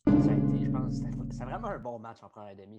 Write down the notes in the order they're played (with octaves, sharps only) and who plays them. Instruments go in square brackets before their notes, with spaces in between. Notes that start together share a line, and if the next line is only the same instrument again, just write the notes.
[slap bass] D#1 C#3 G#3 D4